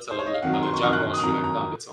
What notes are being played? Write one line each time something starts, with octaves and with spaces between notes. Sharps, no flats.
C5
C#5
D#5
F5
F2 D#3 F#3 F#5
A#5
C6
C#6
F2 D#3 F#3 F6
F#6
D#6
F2 D#3 F#3 A#5
A#5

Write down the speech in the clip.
קצת על, על הג'אגואר שהייתה בעצם